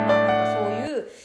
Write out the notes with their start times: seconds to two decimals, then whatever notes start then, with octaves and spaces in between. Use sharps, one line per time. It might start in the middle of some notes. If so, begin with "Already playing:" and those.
Already playing: A2 A3 D4
0.09 D5
0.29 F#5